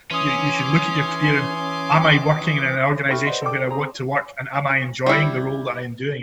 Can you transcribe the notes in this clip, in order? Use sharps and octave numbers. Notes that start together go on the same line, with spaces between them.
E3 C#4 G#5 C6 D6 D#6 F7
A4 E5 G5 B5 C#6 F6
B4 C5 D5 D#5 F#5 C6
A4 D5 G5 D6
C4 G#4 A#5
G3 E4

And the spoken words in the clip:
You, you should look at your career and am I working in an organisation where I want to work, and am I enjoying the role that I am doing?